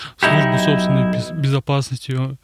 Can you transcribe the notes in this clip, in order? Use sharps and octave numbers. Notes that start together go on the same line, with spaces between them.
B1 D#4 E4 G4